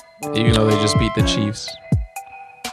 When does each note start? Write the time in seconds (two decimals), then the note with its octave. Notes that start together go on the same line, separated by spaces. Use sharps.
0.23 D3
0.67 E5 C6
1.17 F3 C#4 C#5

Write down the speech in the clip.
Even though they just beat the Chiefs.